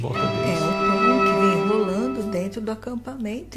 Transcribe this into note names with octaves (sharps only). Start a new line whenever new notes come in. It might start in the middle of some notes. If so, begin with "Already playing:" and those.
G3 E5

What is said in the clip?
volta deles. É o pão que vem rolando dentro do acampamento